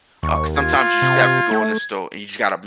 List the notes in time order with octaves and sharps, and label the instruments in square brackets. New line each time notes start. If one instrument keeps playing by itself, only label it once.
[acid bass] D#2 [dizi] C#6
[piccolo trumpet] F4 [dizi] G#6
[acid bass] C3
A3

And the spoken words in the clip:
Uh, sometimes you just have to go in the store and you just got to